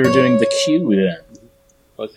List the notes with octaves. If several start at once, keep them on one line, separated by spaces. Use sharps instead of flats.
C#5